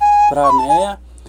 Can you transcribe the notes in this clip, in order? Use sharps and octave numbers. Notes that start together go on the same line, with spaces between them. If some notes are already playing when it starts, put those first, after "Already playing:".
Already playing: G#5
C#6
B5
A5
G#5
A5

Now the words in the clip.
pra Néa